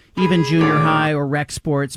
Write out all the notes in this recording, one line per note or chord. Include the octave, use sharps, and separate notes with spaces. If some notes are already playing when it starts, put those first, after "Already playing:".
G3 G4 G#4
D2 A#2 D3 C#5 D5 D6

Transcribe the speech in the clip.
even junior high or rec sports.